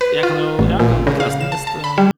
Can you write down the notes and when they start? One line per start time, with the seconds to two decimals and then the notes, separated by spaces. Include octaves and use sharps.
0.01 B4
0.23 F4
0.59 A1
0.79 A#2
1.07 C#3
1.20 F5
1.41 E7
1.52 A5
1.67 A5
1.84 B5
1.98 G3